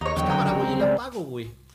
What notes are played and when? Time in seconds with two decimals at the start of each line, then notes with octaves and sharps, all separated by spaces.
0.01 D#2 D#4 C#5
0.16 E2 D3 F#3 G5
0.30 C#3 A#4 G5
0.55 C4
0.80 C#3 G#3 D5